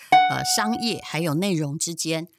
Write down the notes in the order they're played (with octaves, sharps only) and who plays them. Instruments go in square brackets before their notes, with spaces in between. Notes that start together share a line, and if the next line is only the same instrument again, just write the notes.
[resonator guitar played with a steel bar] F#5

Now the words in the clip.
呃，商业还有内容之间。